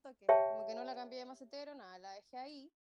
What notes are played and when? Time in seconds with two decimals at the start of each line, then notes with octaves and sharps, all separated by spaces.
0.29 G4 C#5 E5 G5 A5